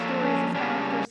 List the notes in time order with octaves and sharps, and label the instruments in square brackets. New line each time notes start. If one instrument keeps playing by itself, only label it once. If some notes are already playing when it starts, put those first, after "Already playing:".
Already playing: [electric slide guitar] F3 A#3 D4 A4 C#5
[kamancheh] C#4
[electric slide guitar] C#3 G3 A#3 D4 [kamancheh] C#4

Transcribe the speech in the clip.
stories is found in 1